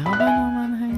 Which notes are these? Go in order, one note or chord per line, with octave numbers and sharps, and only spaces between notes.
B5
F#6
E5
G#5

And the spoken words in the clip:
רבה, נועה מנהיים.